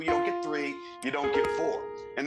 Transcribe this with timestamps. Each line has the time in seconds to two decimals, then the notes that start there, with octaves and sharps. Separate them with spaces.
0.08 F4
1.24 G#4
1.34 A#4
1.44 G#4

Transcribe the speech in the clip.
you don't get three, you don't get four. And